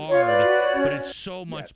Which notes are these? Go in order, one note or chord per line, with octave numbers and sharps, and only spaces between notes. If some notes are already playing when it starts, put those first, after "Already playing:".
F4 C#5
B4 D5
F#4
C#5
C#4
C#4